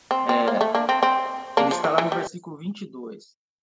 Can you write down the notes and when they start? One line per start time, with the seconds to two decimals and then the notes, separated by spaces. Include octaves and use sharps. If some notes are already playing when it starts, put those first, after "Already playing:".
0.11 C4
0.29 C4
0.48 A#3
0.61 A3
0.75 A#3 D4
0.89 C4
1.03 C4
1.57 A#3 D4
1.71 F3
1.84 E3
1.98 E3
2.12 G3